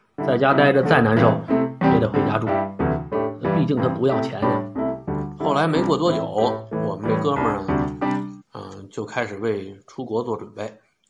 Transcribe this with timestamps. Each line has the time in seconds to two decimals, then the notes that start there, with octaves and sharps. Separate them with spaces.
0.18 D3 G3 E4
0.51 C3 G3 E4
0.83 E2 D3 A3
1.16 G2 E3 A3 C4
1.48 C3 A3 C4 E4
1.81 E2 C3 G3 C4 G4
2.14 D3 G3 C4
2.47 G2 G3 E4 G4
2.79 D2 C3 E3 A3
3.12 A2 A3 D4 G4
3.44 G2 E3 G3
3.77 G2 E3 C4
4.10 C3 A3 E4 G4
4.42 A2 G3 D4 G4
4.75 C2 C3 A3 E4
5.07 D2 D3 G3
5.40 D3 G3 E4
5.73 C2 C3 G3 D4 G4
6.06 A2 E3 C4 E4
6.38 A2 A3 E4 G4
6.71 A2 E3 A3
7.03 A2 E3 G3
7.36 C2 C3 G3 D4
7.68 D2 C3 G3 D4
8.01 C3 G3 D4 G4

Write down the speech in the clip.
在家待着再难受也得回家住。毕竟他不要钱啊。后来没过多久，我们这哥们儿呢。嗯，就开始为出国做准备。